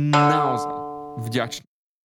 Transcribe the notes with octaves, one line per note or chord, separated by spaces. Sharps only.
D3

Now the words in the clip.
naozaj vďačný.